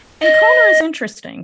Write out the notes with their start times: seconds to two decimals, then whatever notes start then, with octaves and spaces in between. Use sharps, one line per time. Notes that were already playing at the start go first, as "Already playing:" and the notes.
0.22 D#5